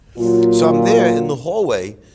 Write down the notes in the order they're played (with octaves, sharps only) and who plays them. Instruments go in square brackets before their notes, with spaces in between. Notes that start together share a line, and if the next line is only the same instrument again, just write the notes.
[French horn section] A#2 F#3 F4